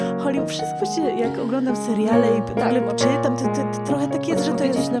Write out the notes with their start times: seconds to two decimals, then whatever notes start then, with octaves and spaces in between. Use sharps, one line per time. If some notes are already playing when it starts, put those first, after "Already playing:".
Already playing: C#3 F#3 A#3 C#5
0.37 D#3 D#5
0.59 F#5
0.80 G#3 F#5
1.02 F#4
1.24 C#3 A#4
1.69 G#3
2.12 A#2 C#5
2.57 A#3
3.00 A#2 C#5
3.44 G#3
3.88 C#3
4.11 C#5
4.32 F#3 A#3 C#5
4.54 C#5
4.76 C#3 D#5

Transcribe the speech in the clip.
Hollywood. Wszystko właściwie, jak oglądam seriale Mm, i w tak, ogóle ma- czytam, to, to, to trochę tak jest, że to jest na